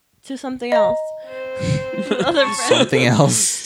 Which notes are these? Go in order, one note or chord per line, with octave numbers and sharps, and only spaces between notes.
D#5 A#5
C4 C5
A5 C#6